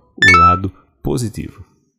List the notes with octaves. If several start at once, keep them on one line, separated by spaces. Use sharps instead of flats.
A6
C#7
E6